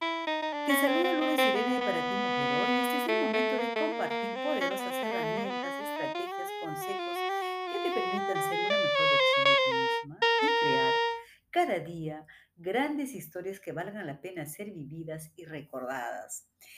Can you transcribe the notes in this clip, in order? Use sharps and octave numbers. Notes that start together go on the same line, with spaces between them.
E4
D#4
D#4
D4
C#4
C4
C4
C4
C4
B3
B3
A3
A3
A#3
A3
A#3
A#3
C4
C#4
C4
B3
C4
A3
A#3
A3
A#3
C4
B3
C#4
D4
D#4
F4
F#4
G4
G#4
G4
F#4
F4
F#4
G4
F#4
F4
F#4
G4
G4
G#4
D5
C#5
C5
C#5
C#5
C5
A#4
A#4
A4
A#4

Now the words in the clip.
Te saluda Lourdes Irene de Para ti Mujer hoy. Este es el momento de compartir poderosas herramientas, estrategias, consejos que te permitan ser una mejor versión de ti misma y crear cada día grandes historias que valgan la pena ser vividas y recordadas.